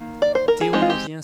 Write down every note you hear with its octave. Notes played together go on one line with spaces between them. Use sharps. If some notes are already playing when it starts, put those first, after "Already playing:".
Already playing: D#3 A#3
D5
C5
A#4
G#4
G#3 C4 D#4 G4
F4
G4